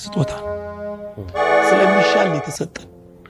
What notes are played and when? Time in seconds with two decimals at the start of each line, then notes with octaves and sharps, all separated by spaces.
0.03 G#3
1.35 E3 A3 G#4 D5 F#5 C#6